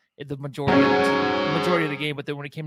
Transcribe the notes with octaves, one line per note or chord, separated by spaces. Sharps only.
F#3 C#4 G#4 C5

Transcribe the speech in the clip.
in the majority of the team, majority of the game, but then when it came